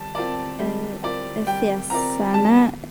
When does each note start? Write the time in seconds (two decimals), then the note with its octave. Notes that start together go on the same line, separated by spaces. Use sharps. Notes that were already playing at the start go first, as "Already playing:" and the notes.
Already playing: G3 A5
0.15 C4 F4 A#4 D5
0.59 G3
1.02 C4 F4 A#4 D5
1.46 G3 G5
1.90 C4 F4 A#4 D5 A#5
2.34 G3 A5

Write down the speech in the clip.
Eh, Efeserne